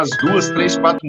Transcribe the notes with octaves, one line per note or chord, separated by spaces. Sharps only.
G#6
G6
E3 E6
A#3 C#4 E4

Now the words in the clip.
as duas, três, quatro